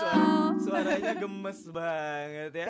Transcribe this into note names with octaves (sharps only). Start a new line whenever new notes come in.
G3 A3 B3 D4 D#4 F#4